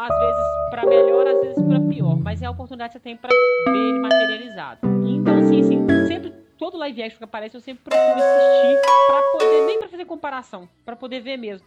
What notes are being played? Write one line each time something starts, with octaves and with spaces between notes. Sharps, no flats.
D2 D5 E5 D#6
G4 A#4 C5 C#5
D#3 F#3 D4
C#3 E3
F2
B4
C4
E5
C3 G3 B3
G3 A#3 C#4 D#4 G4 A4
G2 C#4 E4 G#6
C4 D#5 F#5
C#5
B5 C#6
F#4 A4 D#5